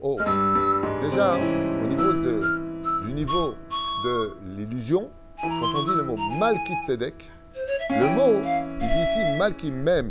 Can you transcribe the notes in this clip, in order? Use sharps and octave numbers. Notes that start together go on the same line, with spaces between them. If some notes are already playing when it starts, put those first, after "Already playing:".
G#3 F6
G2 G3 E6
G2 G3
G#2 G#3
C3 C4
C#4
E3 E4
E3 E4 E6
F6
E6
C#6
C#6
E3 E4 G#5
A#5
C6
C#6
E6
A#5
G#5
C5
C#5
E5
C#4 F5
E3 E4 G5
F5
F5
E5